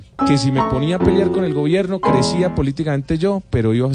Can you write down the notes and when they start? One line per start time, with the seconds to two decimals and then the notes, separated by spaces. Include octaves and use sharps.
0.19 C#4 G#5 E6
0.57 A3 A#5 C#6
1.00 F2 F3 F#3
1.34 F#4
2.03 E2 G#3 A#4 G#5 B5 C6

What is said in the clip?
que si me ponía a pelear con el gobierno, crecía políticamente yo, pero iba a